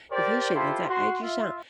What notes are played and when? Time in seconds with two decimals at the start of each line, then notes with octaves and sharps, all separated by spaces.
0.11 G4 A#4 C5 D5
0.54 E4 F4 G4 A4 C5
0.89 F#4 C6
1.22 F4 E5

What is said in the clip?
你可以选择在 IG 上、